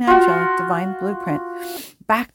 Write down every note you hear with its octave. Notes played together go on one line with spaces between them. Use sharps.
F4 F#4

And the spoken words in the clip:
angelic divine blueprint, back